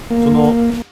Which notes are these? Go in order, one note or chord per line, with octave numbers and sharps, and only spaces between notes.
A#3